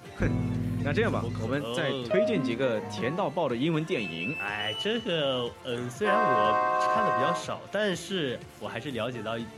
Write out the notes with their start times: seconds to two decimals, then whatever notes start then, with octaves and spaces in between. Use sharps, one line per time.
0.20 G#1 B2 E3
2.11 D#5
2.23 G#2
2.35 C4
2.50 C#2
2.64 A#4
2.82 G#2
2.98 F#3
3.96 E7
4.59 F#7
6.04 D#4 F#4 C5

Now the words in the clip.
哼，那这样吧我们再推荐几个甜到爆的英文电影。哎，这个嗯，虽然我看的比较少，但是我还是了解到